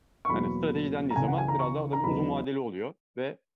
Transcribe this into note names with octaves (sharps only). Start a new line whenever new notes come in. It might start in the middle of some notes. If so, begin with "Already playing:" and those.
C#6
E2 B2 F#3 A#3 B5
A#5
C#2 C#3 E3 G#5
F#5
G#5
A#5
C#6
A#5
E2 C#3 F#3 B3 D#4 B5